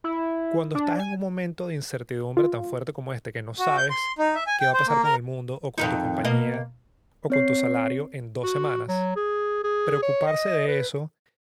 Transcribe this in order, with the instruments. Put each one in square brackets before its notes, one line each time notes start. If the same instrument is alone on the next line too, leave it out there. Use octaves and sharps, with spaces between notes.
[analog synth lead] E4
D4
G#5
[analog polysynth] F4
[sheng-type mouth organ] F#4
G6
C6
D#4
E5
G#5
G5
C5
A#3
A#4
[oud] F2 D#3 D#4
B2 A#3 D#5
[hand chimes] C4 C#5 C7
[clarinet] F#4
F#3
G#4
G#4
C#5
D#5
B4